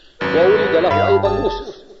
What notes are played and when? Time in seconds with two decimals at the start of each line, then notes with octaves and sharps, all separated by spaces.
0.21 G#1 F#2 B4
0.91 G2 F5 B5
1.25 F1 G#4 A5